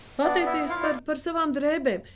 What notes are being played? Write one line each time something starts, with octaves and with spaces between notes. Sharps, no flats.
B3 D4 D5
B3
E4 E5
E4
F4 F5
E4
D5